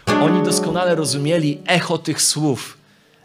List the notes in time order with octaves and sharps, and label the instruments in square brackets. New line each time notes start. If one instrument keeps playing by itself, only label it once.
[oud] F#3 G#3 D4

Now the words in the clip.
oni doskonale rozumieli echo tych słów,